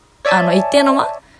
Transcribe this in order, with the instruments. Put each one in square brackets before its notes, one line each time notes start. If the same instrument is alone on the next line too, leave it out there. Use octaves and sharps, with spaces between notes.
[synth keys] C#5 D5 E5 G#5 A5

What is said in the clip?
あの、一定の間？